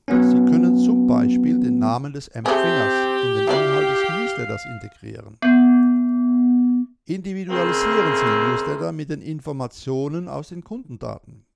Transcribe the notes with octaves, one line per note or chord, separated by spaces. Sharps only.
F#3 B3 C#4
A3 C4 G4 G#4
E4 F#4 D5 F5
B3
C#3 A3 A#3 C4